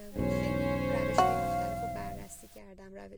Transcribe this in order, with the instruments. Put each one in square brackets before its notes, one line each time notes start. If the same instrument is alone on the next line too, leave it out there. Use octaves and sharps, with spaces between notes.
[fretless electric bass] B1 E2 G#2 [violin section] C#4 C5
[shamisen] F#4 [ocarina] F5